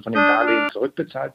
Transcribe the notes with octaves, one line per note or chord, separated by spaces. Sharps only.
D4 D#6 G6
D4
D6 F6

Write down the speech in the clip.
von den Darlehen zurückbezahlt